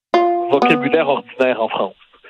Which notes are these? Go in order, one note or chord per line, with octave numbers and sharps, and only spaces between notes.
F4
B3